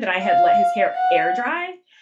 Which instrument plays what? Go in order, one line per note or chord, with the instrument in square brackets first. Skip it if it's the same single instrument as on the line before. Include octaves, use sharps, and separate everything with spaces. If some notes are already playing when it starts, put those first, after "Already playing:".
[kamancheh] F5
F#5